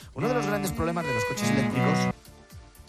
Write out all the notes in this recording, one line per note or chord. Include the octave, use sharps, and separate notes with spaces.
D3
A#3
B4
A#2 G#3
B2 F#3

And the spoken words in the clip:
Uno de los grandes problemas de los coches eléctricos,